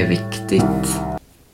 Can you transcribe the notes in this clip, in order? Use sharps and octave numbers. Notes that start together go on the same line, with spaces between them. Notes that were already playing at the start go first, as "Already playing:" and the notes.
Already playing: A2 G3 A6
C2 C3 D#3 G3